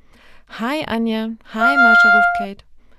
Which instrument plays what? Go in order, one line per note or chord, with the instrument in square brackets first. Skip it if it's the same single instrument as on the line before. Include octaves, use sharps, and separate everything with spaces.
[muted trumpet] F5 [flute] F6